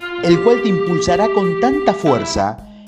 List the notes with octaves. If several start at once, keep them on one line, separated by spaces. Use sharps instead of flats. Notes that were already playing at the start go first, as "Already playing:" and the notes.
Already playing: F4
G4
E4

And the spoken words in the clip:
el cual te impulsará con tanta fuerza